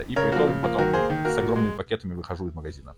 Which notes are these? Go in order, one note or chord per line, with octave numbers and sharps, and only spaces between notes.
C#3 A#4 C#5
F3 A#3 F#4
C#3
F3 A#3
D#3 F#4 A#4
A#3 G#4 C5
D#3
A#3 F#4 A#4
A#2
G#3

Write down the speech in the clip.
И по итогу потом с огромными пакетами выхожу из магазина.